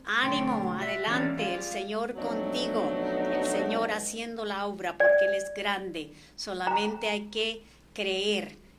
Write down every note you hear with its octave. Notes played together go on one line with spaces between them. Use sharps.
B1 D3 A3 C#5 G5 C6
F#4 E5
E3 G#3 A#3 C#4 D4
G3 G#3 F4
F2 B2 F#3 A3 D4 D#4
D5
A#5